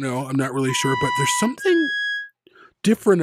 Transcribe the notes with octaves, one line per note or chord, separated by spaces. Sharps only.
B5
G#6